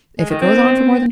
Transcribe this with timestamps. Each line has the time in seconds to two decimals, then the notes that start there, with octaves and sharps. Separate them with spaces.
0.19 G#3
0.30 D#3
0.41 C4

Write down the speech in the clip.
if it goes on for more than